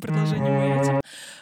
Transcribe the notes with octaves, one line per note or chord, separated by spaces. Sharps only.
D#3
C#3